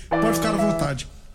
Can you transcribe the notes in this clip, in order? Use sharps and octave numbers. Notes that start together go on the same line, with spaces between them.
E3 D5
E3
E5